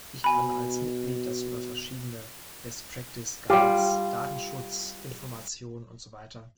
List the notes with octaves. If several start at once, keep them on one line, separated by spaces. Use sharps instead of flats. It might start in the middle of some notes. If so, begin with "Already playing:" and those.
B2 G#5 B5
G3 F4 G4